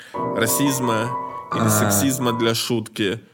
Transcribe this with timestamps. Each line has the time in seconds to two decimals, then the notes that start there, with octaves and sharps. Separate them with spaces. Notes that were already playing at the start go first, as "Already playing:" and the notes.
0.14 C3 F3 A#3 D4 B5 C#6
0.48 B5 C#6
0.66 A#5 C6
0.82 B5 C#6
1.05 B5 C#6
1.29 B5 C#6
1.52 E3 A3 D4 C6 D6
2.21 B5 C#6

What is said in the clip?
расизма или А. сексизма для шутки.